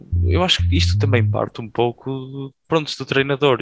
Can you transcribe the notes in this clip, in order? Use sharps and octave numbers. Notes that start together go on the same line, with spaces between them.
F2
F2
G#2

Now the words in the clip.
Eu acho que isto também parte um pouco pronto, do treinador.